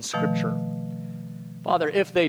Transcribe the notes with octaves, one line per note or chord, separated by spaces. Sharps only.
B2 D#3 F3 A3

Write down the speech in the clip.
Scripture? Father, if they